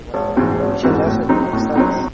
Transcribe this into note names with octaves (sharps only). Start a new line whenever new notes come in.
G#1
G#2 E3 C4 F#4
G#1
G#2 E3 C4 F#4
A2
F#3 C4 D#4
A2
F#3 C4 D#4